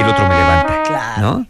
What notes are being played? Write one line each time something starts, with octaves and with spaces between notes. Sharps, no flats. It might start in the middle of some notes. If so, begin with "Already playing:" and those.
Already playing: C#4
C#4
D#4